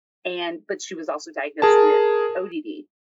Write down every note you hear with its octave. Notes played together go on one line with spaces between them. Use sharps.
G#4 A#4 A5